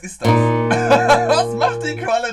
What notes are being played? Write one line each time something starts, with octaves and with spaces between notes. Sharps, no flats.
A#2 D#4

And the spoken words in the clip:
ist das? Was macht die Qualle